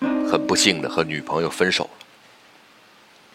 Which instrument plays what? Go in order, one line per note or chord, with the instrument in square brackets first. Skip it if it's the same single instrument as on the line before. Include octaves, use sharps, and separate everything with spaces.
[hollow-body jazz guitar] C4 D4 D#4